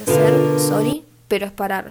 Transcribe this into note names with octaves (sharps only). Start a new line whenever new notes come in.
B2 D3 F4 A#4 C5 F5